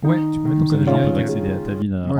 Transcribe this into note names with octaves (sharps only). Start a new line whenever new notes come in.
D#3 D#4
D#3
C#3 C#4 F4
G#3